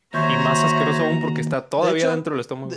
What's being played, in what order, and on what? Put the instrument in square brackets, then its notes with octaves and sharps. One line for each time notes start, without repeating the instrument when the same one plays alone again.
[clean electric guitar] D#2 [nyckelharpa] F#4 A#5 [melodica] C5 C#5 [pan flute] E5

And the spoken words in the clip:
Y más asqueroso aún porque está todavía dentro del estómago.